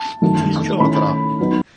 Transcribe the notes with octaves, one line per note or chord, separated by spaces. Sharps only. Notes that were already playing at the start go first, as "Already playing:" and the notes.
Already playing: A5
D#3 A3 D#4
D#3 A3 C#4 E4 B5
F#3 B3 D#4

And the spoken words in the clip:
作ってもらったら、